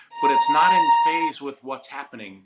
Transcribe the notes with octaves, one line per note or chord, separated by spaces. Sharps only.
A#5